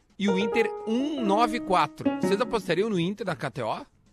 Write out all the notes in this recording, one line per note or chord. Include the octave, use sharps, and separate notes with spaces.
A#4
A#4
G#4
E4
E4
D#4
C#4
F#3